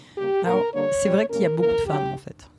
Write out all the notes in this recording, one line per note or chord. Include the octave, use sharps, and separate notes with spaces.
C#3 G3 A#3 G4
A#2 A#3 D4 A#4
D3 G3 A#3 D4 C#5
A#2 G3 C#4
A#2 G3 A#3 C#4 A#4
C#3 E3 A#3 C#4 A#4
C#3 F#3 C#4 G4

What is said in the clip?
Alors, c'est vrai qu'il y a beaucoup de femmes, en fait.